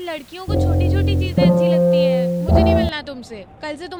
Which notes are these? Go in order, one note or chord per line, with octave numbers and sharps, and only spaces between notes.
F1
F3
E2 A3